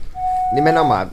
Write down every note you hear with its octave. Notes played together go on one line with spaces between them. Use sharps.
F#5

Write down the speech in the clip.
Nimenomaan.